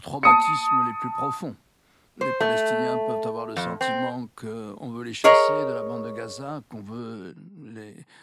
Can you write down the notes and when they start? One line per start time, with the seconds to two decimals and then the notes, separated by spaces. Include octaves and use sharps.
0.23 A5 D#6 C#7
2.21 C5
2.41 A3
3.56 F2
3.81 C4
5.24 G#4 A#4 C#5 D#5 A#5